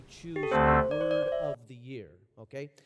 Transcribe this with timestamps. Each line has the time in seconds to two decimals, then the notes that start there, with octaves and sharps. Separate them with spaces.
0.36 G4
0.43 A4
0.51 D2 D3 A3 C4 C5
0.91 D5
1.01 C5
1.11 D5
1.23 D5
1.32 E5